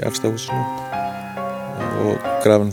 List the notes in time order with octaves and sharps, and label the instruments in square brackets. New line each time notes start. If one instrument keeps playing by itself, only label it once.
[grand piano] C3
C4 G5 A#5
G2 F5 G#5
G3 C#5 F5
A#2 C5 D#5
C#4 C#5 F5